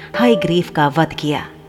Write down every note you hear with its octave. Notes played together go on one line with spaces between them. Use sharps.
D5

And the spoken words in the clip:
हयग्रीव का वध किया